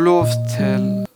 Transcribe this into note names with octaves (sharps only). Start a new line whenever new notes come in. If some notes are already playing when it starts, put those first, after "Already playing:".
Already playing: D#5
A#2
G3